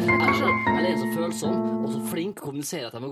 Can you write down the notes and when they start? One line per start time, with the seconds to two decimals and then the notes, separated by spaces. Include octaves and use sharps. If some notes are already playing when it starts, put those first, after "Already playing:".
Already playing: A2 F3 A#3
0.08 C6 C7
0.28 C#6 C#7
0.47 C6 C7
0.67 A#2 A3 A#5 A#6
1.44 A#2 A3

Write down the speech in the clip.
Ja, eller, eller en som er følsom, og så flink å kommunisere at jeg må